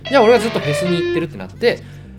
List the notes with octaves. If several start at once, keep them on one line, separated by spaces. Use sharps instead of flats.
E5
G#4 E5
D5 D#5
F4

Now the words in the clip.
じゃあ俺がずっとフェスに行ってるってなって